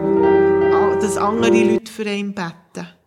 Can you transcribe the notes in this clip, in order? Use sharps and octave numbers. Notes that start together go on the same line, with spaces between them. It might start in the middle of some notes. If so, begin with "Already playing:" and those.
Already playing: F#2 E3 G3
A#4
G4
G4
A#2 G3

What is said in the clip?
dass andere Leute für einen beten.